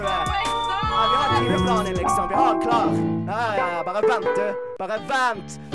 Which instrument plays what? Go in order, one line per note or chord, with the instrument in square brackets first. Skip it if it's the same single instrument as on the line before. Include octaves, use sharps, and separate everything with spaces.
[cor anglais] F#4 [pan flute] D6
[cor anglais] A#4
[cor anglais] G3 [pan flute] C#6
[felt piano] A#2 [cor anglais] B3
[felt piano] F#3
F#5 G5 C#6 D6
E4 F#4 E5 G5 G#5 C6
A2 E3
[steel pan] C5
A4
B4